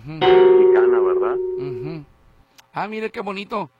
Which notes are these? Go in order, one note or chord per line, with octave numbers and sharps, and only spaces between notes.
F#4 G4 A#4 C5 F#5